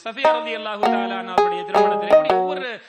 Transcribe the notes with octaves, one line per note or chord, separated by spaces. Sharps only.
D#4
A#3 F#4
G#4
G3 G#3 G#4
D#3 D#5
F#3